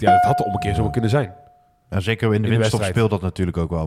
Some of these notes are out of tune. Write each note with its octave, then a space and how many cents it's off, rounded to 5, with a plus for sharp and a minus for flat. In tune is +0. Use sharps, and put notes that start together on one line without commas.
F5 +45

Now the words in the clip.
Ja, het had er om een keer zo kunnen zijn. Ja, zeker in de, in winststop speelt dat natuurlijk ook wel.